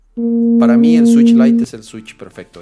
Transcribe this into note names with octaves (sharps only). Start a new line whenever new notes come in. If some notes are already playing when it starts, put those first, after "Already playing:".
A#3